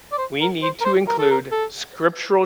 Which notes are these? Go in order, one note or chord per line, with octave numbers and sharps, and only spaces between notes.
D5
C5
A#4
C5
A#4
C5
A#4
A4
A#4
A4